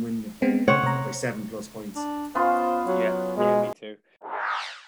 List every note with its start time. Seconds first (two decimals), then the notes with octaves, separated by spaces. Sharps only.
0.42 G#3 B3 C4
0.68 C#3 A3 C#4 C5 C#5 F#5
0.83 C3 A#5
1.96 D4
2.35 B3 C#4 F4 C5
2.87 F#3
3.37 B2 G#3